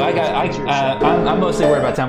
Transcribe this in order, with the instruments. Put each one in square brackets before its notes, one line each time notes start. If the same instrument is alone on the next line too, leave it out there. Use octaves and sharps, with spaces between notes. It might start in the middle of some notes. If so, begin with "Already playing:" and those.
Already playing: [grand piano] G#2 F3 G#3
D2 D3 F3 G#3
D5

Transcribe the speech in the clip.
I got. I, it's- it's your uh. I'm, I'm mostly worried about time.